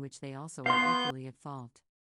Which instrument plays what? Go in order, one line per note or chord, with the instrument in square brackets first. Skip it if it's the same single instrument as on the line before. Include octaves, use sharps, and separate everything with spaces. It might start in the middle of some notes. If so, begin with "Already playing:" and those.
[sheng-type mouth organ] B3 G6 [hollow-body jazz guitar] F5 C6